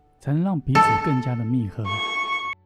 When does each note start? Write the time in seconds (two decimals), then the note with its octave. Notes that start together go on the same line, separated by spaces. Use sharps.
0.75 A4
1.87 C#6